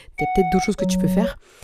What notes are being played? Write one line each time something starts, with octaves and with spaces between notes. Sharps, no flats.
F#5
F#3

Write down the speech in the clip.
il y a peut-être d'autres choses que tu peux faire.